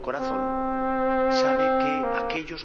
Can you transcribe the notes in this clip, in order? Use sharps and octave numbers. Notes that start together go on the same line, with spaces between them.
C4
C4
A#3